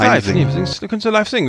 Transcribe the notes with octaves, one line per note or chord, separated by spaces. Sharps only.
F2 C#3 G3 F5
F5
C#5